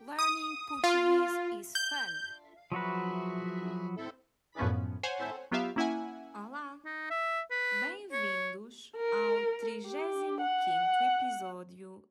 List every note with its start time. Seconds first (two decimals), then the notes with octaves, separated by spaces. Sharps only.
0.19 D#6
0.84 F4
1.75 G6
2.72 F3 F#3 F#4 B4
4.59 F#2 A2 F3 B3 C#4
5.03 C5 C#5 F#5 G#5
5.51 F#3 B3 F4 G4 E5 F5
5.76 A#3 C#4 E4 E5 F#5 G#5
6.85 D#4
7.10 E5
7.51 B4
8.12 C#5
8.97 A#4
9.88 G4
10.42 F#5